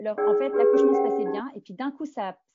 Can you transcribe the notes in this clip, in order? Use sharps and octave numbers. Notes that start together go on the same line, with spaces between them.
D#4 G#4 D5 G5 D6 E6
D4 G4 G#4 B4
C#4 G4 G#4 A#4 C#5
F#5 G5
D#4 G4